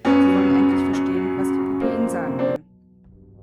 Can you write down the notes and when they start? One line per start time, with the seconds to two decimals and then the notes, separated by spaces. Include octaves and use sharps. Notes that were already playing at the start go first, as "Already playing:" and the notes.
0.05 F#2 B3 C#4
0.26 F#3
0.48 C#3
0.70 F#2
0.93 F#2
1.14 F#3
1.36 C#3
1.59 F#2
1.80 F2 A#3 C4
2.03 F3
2.25 C3
2.39 C4 D4